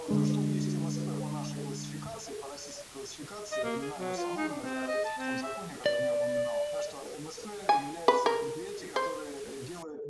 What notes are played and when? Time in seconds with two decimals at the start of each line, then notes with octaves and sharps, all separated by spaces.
0.08 D3 G#3 D4
3.52 D#5
3.64 A#3
3.82 G#4
3.95 F#3
4.17 F4
4.37 D#4
4.49 D4
4.61 C4
4.87 D#5
5.05 A5
5.18 C4
5.43 E5
5.86 D5
7.69 G#5
8.08 B4
8.26 A#4
8.96 C5